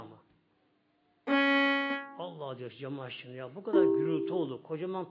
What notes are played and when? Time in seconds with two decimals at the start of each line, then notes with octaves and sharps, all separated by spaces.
1.28 C#4
3.73 E4 G4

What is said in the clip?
ama. Allah diyor cemaat şimdi ya bu kadar gürültü oldu. Kocaman